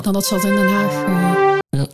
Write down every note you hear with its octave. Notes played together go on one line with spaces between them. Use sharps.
C5
D3
G4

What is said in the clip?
dan dat ze dat in Den Haag eh, Ja.